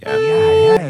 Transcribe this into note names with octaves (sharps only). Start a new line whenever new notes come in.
A4